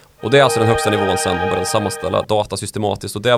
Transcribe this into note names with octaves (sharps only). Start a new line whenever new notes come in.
A#4 D#5 G5 G#5